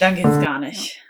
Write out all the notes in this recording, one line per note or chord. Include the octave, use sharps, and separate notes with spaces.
D3